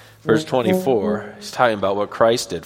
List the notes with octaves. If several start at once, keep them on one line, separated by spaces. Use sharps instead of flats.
D#3
F#3
G#3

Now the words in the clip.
verse 24. He's talking about what Christ did.